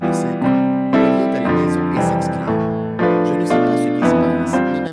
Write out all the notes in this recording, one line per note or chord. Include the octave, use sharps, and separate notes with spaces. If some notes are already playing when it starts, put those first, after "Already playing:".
Already playing: E3 G3 B3 F4
C3 G3 C4
G3 C4 E4 A4
F2 D3 F3
F2 C3 E3 G3 C4
A2 E3 A3
F3 A3 D4 F4 B4
B2 A3 D4 F4
F2 E3 B3 E4 B4
G3 C4 F4 C5